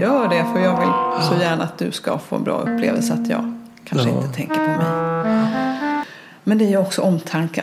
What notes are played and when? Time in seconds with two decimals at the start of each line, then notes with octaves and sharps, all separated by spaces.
0.05 C3 A#3
0.57 F#2 D#3 B3
0.74 D#4 F4
2.66 A#3
4.50 D#4
4.78 E3
5.24 A3
5.52 C4
5.81 D4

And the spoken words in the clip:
gör det. För jag vill så gärna att du ska få en bra upplevelse. Att jag kanske ja. inte tänker på mig. Men det är ju också omtanke.